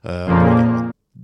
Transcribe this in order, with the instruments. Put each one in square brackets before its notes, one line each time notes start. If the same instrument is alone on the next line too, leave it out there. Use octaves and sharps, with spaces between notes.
[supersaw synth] F2 A#2 C#3 F3 A#3